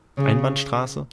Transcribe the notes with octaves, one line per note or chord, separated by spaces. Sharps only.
C#3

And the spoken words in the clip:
Einbahnstraße?